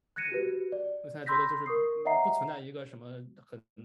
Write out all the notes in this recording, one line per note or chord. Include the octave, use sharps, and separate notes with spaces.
F#6 G#6 A#6 C#7 D#7 E7
F#4 G4 B4
D5
B5 C6 E6 G6 A#6 B6
A#4 C#6 D#6 C7
C#5 D#5 E5 F#5 A#5 C7